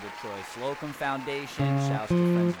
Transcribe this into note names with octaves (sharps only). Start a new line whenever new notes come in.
C#3
F3